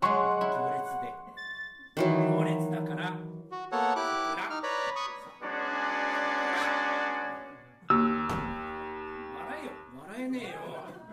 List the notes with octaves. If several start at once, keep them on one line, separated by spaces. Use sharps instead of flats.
F#3 G#3 F#5 C6 C#6
E4
A6
D#3 E3 F#3
F#4
A#3 B3 A4 C#5 F#5
E4 G4 D6 F#6
D#4 F6
B4 C#5 D5 A#5 B5
B5 C#6 D#6
G#3 B3 C#4 D4 F#4 D5
D#2 E6